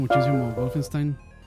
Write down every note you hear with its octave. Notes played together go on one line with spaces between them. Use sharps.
F4 D5 F5
G#4
B4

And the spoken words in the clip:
muchísimo Wolfenstein,